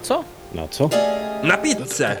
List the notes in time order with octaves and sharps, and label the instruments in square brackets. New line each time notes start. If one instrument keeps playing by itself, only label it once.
[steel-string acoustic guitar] A3 C#4 G#4 D5 D#5 F5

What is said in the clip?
co? Na co? Na pizzę!